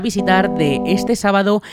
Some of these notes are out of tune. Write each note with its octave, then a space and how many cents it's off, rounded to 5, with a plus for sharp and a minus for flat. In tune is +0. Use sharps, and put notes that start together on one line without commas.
G3 +25 B3 +0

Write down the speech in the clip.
visitar de este sábado